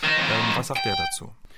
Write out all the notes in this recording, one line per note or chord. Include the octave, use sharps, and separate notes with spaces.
D#3 D#4
F2 D#3
G5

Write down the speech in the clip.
Ähm, was sagt der dazu?